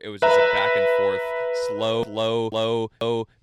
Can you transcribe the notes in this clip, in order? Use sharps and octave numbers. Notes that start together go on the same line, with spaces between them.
B4 E5 A#5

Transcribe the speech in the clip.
It was just a back and forth, slow, low, low, low.